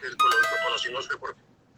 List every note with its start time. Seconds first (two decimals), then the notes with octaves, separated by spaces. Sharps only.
0.19 D#6
0.31 G6
0.43 E5